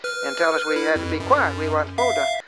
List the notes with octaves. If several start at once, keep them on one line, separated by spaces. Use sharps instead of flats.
B4 F6
E4
F2
F#2
E5 F5